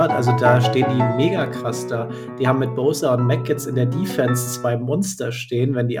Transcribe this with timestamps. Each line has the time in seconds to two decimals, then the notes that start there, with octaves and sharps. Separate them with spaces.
0.09 A2 F#5 B5
0.27 A3 F#5 B5
0.45 A2 E5 A5
0.63 A3 C#5 F#5
0.81 A2 C#5 F#5
0.99 F#3 E5 A5
1.18 A3
1.36 B2
1.55 B2
1.73 F#3
1.91 A3
2.09 B2
2.27 B2
2.46 F#3 A5 C#6
2.64 A3
2.82 C#3
3.00 C#3
3.18 F#3 B5 E6
3.36 A3
3.55 C#3
3.73 C#3
3.92 F#3
4.09 B3
4.28 B2 E6 A6
4.46 B2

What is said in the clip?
Also da stehen die mega krass da. Die haben mit Bosa und Mac jetzt in der Defense zwei Monster stehen, wenn die